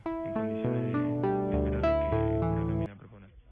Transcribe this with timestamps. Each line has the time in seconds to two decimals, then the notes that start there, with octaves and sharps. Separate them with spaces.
0.06 E4
0.36 A3
0.65 B2
0.94 D4
1.23 G3
1.53 D2
1.83 E4
2.12 A2
2.42 E3